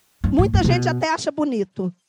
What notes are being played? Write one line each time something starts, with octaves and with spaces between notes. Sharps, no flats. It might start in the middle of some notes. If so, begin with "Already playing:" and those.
G2
A2
G2
C3
B2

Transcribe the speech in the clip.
muita gente até acha bonito.